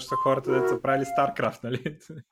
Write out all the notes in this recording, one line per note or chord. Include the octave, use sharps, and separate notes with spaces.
C6
E4 F#4 A#4
F5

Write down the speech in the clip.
ще са хората, дето са правили StarCraft, нали?